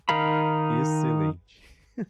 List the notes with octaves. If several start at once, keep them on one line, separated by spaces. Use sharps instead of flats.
D#3 D#4 A#4 F5 B5